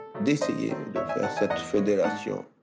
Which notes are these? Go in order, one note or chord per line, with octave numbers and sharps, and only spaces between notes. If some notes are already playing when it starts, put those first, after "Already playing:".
Already playing: A4
C#3 F#3 A3
E2 C5 D#5
D#3 F#3 A3 C4
E2 C#5 E5
E5 G#5
C3 D#3 F#5 A5
E5 G#5
E2 D#5 F#5
C#3 G#3
G#2 F#5 A5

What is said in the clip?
d'essayer de faire cette fédération.